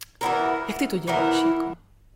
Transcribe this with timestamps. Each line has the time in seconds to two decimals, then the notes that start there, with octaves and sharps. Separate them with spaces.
0.21 E3 B3 E4 A#4
1.08 E3 B3 E4 A#4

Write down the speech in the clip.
jak ty to děláš, jako?